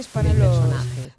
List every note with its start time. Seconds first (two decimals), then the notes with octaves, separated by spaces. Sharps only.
0.15 C#3
0.22 F2
0.28 E2
0.34 B2